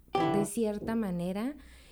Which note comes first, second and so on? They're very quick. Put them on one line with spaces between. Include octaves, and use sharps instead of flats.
G4 E3 E4 D3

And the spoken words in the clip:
de cierta manera